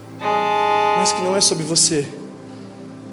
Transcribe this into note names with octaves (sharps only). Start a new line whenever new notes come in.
G#3 A5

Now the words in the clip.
Mas que não é sobre você,